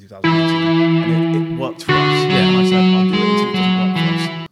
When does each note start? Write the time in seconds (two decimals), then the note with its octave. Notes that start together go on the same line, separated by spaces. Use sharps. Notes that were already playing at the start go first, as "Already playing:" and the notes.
0.24 E3 E4
1.89 D3 F#4
2.30 F#3
2.72 F#3
3.13 G#3
3.54 F#3
3.96 E3